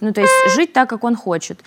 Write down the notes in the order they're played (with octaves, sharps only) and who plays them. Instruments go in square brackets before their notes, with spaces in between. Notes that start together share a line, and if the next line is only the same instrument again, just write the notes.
[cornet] C5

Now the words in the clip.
Ну, то есть, жить так, как он хочет.